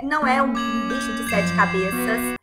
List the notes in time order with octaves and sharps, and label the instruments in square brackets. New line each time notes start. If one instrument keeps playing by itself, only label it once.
[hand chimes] A#3 [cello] C#4
[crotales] D6 G#6 F#7
G6
[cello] F#2 F3 [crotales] G#6 C7 E7
[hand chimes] B3 [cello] F#4 B4